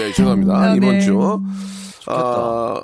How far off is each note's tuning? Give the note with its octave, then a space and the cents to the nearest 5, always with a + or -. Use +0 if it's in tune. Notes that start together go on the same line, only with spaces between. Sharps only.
G3 -20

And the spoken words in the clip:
예, 죄송합니다. 아, 이번 네. 주. 아,